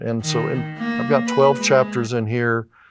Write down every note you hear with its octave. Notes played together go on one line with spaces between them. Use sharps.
D#3
A#3
B4
G#3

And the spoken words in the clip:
And so, in, I've got 12 chapters in here